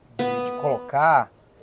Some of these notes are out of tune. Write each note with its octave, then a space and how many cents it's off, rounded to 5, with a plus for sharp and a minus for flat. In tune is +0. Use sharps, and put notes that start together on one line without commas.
B3 +0 B4 +0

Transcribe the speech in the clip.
de, de colocar